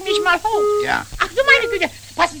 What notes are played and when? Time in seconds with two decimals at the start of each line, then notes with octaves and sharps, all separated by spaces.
0.06 G#4
0.53 G#4
1.46 A#4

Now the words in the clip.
mich mal hoch. Ja. Ach du meine Güte, passen